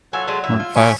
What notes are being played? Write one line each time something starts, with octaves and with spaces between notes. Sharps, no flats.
F#3 F4 F#4 A4 E5 G#5
G#3 A3 D4 A5
E4 E5
F4
C#5 G#5 B5 C#6